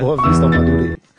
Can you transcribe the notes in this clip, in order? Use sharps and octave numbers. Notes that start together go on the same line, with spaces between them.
C#6
E2 E3 B3 E6
E2 E3 B3 A6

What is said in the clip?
Boa Vista, ao Madureira.